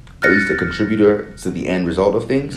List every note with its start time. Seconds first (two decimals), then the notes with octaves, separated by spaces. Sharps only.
0.22 F6 F#6 A6 A#6 C#7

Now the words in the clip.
at least a contributor to the end result of things.